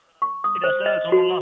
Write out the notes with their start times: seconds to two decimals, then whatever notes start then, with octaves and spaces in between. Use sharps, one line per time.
0.22 C#6
0.44 D#6
0.64 C5
0.86 D#5
1.12 F#4